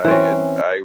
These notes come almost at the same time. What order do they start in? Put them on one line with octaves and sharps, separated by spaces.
E3 C4 C#4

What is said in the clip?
I and I